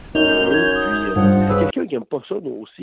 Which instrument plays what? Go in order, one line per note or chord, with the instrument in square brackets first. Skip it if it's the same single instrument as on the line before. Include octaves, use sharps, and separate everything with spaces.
[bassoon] F#2 [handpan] D#4 [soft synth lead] G6 [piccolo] F7
[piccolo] G#6
D#6
[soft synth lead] G2 [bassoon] F3 [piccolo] F#5
[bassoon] C#3 [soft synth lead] B4 [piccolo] E6